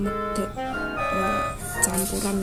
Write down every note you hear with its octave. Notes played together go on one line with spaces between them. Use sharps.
G#3 A4
C4
B2 G#3 A3 C#4 D#4 F6
C#4 D#4 D5 E5 D#6
B2 D#3 A3 F4 A#5
F3